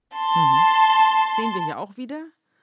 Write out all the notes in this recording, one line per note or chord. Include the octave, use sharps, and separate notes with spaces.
A5 C6